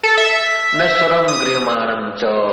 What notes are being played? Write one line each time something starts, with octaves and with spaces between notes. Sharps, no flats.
A4
E5
D#6